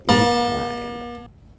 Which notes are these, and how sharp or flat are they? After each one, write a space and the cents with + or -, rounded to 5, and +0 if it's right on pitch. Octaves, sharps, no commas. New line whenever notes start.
A#3 +45 A5 +0